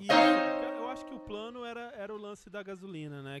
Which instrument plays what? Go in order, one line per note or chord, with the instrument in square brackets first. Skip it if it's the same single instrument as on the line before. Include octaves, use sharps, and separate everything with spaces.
[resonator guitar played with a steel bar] C4 D#4 C5 C#5 D#5 F5